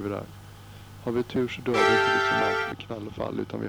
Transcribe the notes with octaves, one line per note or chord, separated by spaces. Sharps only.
G4 A4 E5 F5 G5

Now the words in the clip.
vi där. Har vi tur så dör vi inte liksom allt för knall och fall utan vi